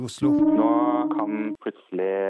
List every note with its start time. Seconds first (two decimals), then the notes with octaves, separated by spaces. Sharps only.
0.23 D4
0.39 D#4